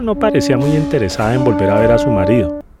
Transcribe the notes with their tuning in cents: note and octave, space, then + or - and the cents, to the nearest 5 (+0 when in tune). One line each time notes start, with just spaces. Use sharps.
C#4 +45
D4 +0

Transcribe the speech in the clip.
no parecía muy interesada en volver a ver a su marido.